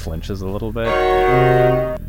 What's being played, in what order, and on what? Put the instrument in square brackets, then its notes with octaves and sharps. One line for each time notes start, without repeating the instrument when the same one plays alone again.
[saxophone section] D#3 [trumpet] F#4 [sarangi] C#5
[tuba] C3 [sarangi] D#5